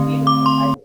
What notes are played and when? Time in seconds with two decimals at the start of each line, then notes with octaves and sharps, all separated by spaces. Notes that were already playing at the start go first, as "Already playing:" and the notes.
Already playing: D3 A3 C4
0.27 D6
0.46 C6